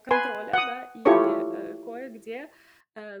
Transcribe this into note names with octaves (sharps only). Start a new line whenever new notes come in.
B4 G#5 C6
F#5 D#6
E4 F4 G4 A4 C#5 C#6